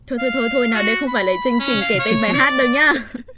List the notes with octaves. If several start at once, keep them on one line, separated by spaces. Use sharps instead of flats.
F5
F#4
B5
C#4
F5
C#5
D5